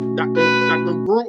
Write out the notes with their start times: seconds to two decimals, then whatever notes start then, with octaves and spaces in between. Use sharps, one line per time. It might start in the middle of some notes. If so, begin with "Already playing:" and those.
Already playing: B2 A3 C#4 F#4
0.37 B4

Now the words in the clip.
that can, that can grow